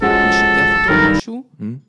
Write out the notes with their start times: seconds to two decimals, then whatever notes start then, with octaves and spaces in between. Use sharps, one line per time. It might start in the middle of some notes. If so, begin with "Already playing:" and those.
0.02 F3 G#3 C#4 F#4 A4
0.88 G2 D#3 G3 A#4